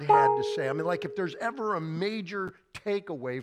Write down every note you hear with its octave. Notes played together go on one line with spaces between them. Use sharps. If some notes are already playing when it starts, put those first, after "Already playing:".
G#4 A#4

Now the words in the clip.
had to say. I mean, like if there's ever a major takeaway